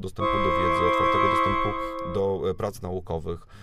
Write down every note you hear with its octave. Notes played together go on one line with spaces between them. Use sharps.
E4 C5 C#6 D#6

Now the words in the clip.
dostępu do wiedzy, otwartego dostępu do e, prac naukowych.